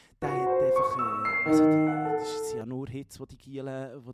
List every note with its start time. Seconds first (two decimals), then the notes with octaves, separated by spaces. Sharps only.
0.22 F#4
0.47 C5
0.76 C#6
0.99 E6
1.25 C7
1.46 D#3
1.87 F#5
2.05 A4